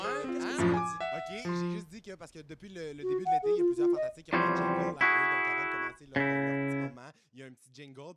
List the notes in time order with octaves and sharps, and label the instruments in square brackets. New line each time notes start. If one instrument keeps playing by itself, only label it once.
[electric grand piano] G#4 C5 D#6
C4 F4
F#2 A2 F3 A3 F4
G#5 D6
E5 F#5
F3 C6
[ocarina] F#4
F#5
G#4
F4
F4
D#5
[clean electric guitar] E2 F3 G3 C4 C5 C#5
E4 F#4 G#4
C#3 E4